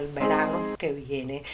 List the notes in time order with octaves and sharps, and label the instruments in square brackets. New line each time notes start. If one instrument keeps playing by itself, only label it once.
[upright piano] G#3 C4 D#4 G#4